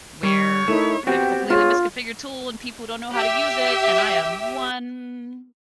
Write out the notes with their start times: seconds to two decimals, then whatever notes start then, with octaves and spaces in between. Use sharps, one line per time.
0.23 G3 C#5
0.68 A3 D#4 E4 A#4
1.07 B3 C4 F#4 G4 G6
1.50 F4 G#4 C#5 C#6
3.14 G4 E5